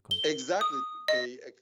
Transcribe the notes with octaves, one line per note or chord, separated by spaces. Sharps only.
G7
D#6
D#5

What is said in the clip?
country. Exactly. They